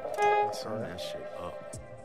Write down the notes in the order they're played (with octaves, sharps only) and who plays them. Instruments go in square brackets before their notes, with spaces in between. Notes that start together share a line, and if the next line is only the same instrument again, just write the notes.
[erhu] G#4